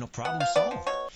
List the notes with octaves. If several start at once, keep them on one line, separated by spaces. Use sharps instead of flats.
B3 F#5
F3 F5
B3 D5
F3
B2 C#5